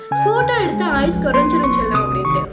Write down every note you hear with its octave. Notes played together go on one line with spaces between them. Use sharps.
C#3 G#5
D#2
G#3
F3
A#3 C6
C2 C#6
C3 D#6
D#3 C#6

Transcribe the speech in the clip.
ஃபோட்டோ எடுத்து ஆயுஸ் குறைஞ்சிரும் அப்படின்ட்டு.